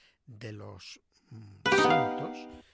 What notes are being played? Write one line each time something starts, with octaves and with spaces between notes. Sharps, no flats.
B4
G4
D#4
B3
F5